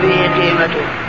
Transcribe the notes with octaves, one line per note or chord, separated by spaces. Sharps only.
D3 E3 F3 D#5